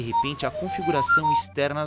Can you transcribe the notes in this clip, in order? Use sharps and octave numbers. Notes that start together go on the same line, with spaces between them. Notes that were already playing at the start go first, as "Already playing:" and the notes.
A#5
C#6
F5
D#5
G5
G5
B5
F6
A#5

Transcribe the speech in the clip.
repente a configuração externa